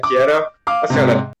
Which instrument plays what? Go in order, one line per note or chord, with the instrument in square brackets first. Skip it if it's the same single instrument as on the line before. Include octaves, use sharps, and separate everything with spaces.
[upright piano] D6
F5 D6
G#2 C3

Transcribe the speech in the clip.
Que era, assim, olha,